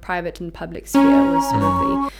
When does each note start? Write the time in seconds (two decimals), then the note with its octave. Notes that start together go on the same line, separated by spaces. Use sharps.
0.94 C#4 A#5
1.61 C#6